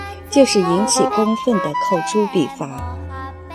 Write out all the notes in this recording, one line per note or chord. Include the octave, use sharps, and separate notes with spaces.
F#4
C4
C4
G#4
C6
C#5
B5
G5